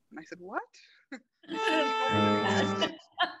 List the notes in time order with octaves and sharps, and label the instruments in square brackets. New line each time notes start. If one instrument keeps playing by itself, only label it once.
[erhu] A4
[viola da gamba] G#2
G3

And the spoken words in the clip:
And I said, What? I didn't even know that existed.